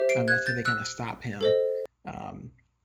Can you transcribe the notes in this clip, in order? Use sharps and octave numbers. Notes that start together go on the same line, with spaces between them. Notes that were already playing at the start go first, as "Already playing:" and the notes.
Already playing: G4 C5 E5
C7 D7
F#6 G#6
G6 A6
E6 F#6
A4 C5 D#5